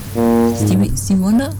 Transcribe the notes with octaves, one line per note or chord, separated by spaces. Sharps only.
A#2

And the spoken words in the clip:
Stevie, Stevie Wonder?